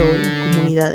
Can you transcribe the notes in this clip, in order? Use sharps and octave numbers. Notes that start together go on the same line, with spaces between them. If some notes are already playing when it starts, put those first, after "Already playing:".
Already playing: D3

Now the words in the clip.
o la comunidad